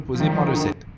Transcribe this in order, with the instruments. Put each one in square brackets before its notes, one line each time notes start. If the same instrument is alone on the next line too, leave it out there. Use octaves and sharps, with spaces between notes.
[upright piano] F3
[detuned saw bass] D#3 [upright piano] G3
[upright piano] F3
D3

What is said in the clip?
posés par le 7.